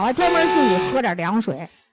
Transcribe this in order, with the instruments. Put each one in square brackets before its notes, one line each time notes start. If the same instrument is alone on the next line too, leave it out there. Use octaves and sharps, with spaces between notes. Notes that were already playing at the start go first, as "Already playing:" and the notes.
[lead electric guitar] F#3 B3 [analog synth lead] F#4 [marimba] A4 B4 [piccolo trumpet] A5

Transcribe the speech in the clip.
我还专门自己喝点凉水，